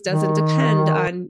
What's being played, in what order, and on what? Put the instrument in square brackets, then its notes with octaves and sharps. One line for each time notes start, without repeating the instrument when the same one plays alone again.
[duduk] D#3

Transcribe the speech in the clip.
doesn't depend on